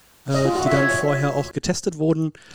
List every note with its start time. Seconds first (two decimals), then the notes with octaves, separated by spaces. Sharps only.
0.34 D#5
0.45 F4
0.55 F#4
0.66 E5
0.77 C#5